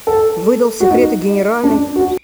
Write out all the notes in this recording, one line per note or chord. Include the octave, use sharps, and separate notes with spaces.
A4
F#4
D#4
D4
F#4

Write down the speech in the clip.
выдал секреты генеральной,